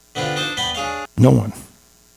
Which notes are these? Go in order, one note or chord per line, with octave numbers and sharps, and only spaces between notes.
D3 B3 C4 D4 F4
D4 D#4 C5 A5 D6
B3 B4 D5 G5
D4 G#4 C#5 F5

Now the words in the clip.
No one.